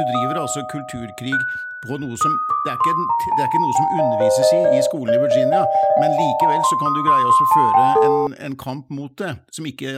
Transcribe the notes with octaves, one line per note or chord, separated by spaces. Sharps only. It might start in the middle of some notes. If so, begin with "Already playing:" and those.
Already playing: D#5 F#5
D#6
F#6
D#6
D6
C6
A#5
A5
A#5
G5
D#5
C5
D#5
D5
D5
D#5
G5
G5
D5
D#5
F#5
A5
A#5
C6
D#6
C6
C6
A5
G5
A4